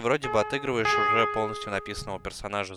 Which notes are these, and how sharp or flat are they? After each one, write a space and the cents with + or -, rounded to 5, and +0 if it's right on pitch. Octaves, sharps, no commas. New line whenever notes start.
G#4 +45
G#4 +5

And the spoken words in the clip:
вроде бы отыгрываешь уже полностью написанного персонажа